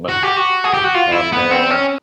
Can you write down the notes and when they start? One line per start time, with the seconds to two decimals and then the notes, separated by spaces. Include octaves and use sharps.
0.09 F#4
0.23 G4
0.37 F#4
0.64 G#4
0.74 G4
0.84 F#4
0.95 F4
1.12 E4
1.32 B3
1.51 C4
1.70 C#4